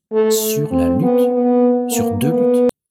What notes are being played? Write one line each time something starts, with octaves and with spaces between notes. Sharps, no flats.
A3
C4
B3
B3
A#3
B3